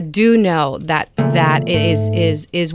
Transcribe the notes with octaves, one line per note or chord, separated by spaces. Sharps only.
E2 A#2 C#3 A3
G#2 A3